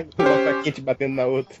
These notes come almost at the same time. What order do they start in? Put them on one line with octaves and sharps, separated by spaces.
G4 C#4 C5